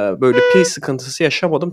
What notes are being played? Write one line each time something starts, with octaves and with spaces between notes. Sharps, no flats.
B4